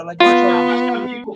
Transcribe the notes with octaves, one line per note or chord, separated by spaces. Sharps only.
B3 F4